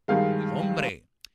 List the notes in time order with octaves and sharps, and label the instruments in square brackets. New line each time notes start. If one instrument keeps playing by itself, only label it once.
[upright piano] G2 D#3 G#3 F5